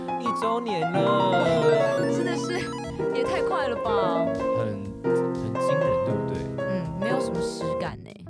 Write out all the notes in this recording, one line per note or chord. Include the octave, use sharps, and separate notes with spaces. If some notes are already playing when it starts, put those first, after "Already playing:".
Already playing: F3 C4
G#5
C#6
C6
G#5
F5
C3 E3 A#3 G5
C6
A#5
F5
E5
A#4
E5
C#5
C3 E3 A#3 C#4
E3 G3 C#4 A#4
A#4
C5
A#4
C5
C#5
C5
A#4
E5
E3 A#3 C#4 C#5
E5
C#5
C5
C3 F3 C4 A#4
C5
C#5
C5
C3 E3 G#3
C#5
C#5
E3 G3 A#3 C5
A#4
C5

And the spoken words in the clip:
一周年了，真的是也太快了吧？很很惊人，对不对？嗯，没有什么实感呢。